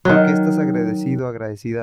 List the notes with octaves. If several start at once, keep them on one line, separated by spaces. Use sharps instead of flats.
D#3 F#3